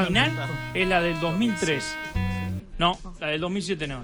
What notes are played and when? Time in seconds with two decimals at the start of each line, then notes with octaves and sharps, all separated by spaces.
0.13 B2 D#4
0.81 E4
1.48 D#4
2.15 F#2 B3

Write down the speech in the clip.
el final, es la del 2003. No, la del 2007 no.